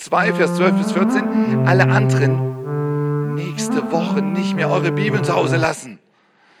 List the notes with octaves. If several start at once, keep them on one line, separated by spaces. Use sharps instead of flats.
F3
G3
A3
G3
A3
C4
G3
A3
A3
C3
D3
A3
C4
A3
F3
G3
G3
D3
C3
D3
D3
C3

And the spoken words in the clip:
2, Vers 12 bis 14. Alle anderen nächste Woche nicht mehr eure Bibeln zu Hause lassen.